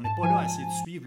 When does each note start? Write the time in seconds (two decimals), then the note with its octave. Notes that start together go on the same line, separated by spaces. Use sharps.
0.04 G#2 A5
0.23 F3 G#5